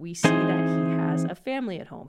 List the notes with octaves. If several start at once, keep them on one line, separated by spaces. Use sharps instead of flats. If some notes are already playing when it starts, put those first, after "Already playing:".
E3 C4 D#4 G#4 C5